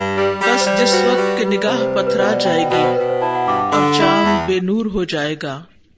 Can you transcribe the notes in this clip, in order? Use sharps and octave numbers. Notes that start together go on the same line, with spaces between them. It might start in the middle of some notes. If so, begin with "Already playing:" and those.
Already playing: G2
G3
G3
C5
G3 D5
B4
F#4 C5
B4
G3
G3
C3 C5
C5
G3 C5
B4
B2 C5
D5
B2 G5
G5
B2 B4
C5
B2 B4
C5
E4 A5
F#5
G2 D6
D6
D3 E6
E4
E2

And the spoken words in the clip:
بس جس وقت کے نگاہ پتھرا جائے گی اور چاند بے نور ہو جائے گا